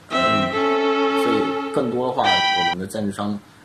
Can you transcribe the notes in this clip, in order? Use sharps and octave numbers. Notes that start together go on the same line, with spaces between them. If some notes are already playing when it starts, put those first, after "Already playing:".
C4 E5
C#4 A4
G5 B5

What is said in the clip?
嗯，所以更多的话，我们的赞助商，